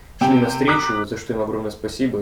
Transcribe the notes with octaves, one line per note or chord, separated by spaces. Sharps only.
C3 G5
A#5 D6 D#6 F#6 B6